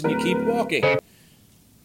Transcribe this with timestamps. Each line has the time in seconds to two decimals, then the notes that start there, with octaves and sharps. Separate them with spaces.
0.04 D1 A#4 B4
0.83 C#3 A4 C5 D#5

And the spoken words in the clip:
and you keep walking.